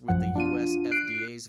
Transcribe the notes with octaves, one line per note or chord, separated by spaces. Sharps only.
A1 F#2 F3 F#5
D4 F4 D#7
F#6 C7 D7